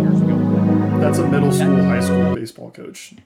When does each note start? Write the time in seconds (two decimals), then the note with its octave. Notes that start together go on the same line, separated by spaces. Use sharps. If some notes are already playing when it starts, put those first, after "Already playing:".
Already playing: G#2 D#3 F#3 G#3
0.11 B3
0.47 D#4
0.83 F#4
1.18 F#2 C#3 F#3
1.55 D#5
1.91 B4